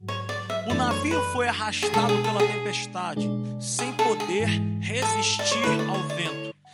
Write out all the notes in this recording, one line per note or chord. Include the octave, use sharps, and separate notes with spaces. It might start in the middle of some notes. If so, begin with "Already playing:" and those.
Already playing: G#2 F#3
C#5
D5
E5
F#2 E3 A3 D4 D5
C#5
B4
G#4
B2 G#3 D4 A4
G#4
A4
G#4
B2 G#3 D4
G#4
A4
G#4
G#2 E3 G#3
A4
D5
C#5
D3 A3 E4 B4
D5
C#5
D5
C#5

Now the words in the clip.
O navio foi arrastado pela tempestade, sem poder resistir ao vento.